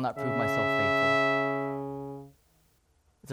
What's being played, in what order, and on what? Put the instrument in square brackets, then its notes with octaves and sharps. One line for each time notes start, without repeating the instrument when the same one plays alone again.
[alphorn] C#3 [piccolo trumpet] E5